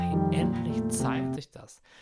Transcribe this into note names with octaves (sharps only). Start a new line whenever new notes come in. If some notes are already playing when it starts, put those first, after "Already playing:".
Already playing: F2 G5
D#3 G3
A#2
A3
C3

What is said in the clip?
hey, endlich zeigt sich das,